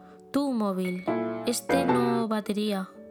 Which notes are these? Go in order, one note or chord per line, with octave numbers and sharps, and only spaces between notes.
C#7
A#2 E4 A4
F#1 F2 B4 F5 G6 C7
C3 F#4 B4 A5